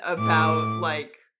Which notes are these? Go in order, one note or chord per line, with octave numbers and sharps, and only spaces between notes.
A2 D6